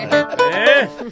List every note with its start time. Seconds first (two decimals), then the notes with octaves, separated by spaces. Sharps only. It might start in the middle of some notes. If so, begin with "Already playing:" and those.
Already playing: D3
0.12 A3 D4
0.39 B4
0.52 D3
0.66 D5